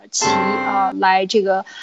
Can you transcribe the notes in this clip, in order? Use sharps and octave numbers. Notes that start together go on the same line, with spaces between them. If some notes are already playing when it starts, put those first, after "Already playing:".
G2 C#3 C4 A4 A5 C6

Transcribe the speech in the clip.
旗啊，来这个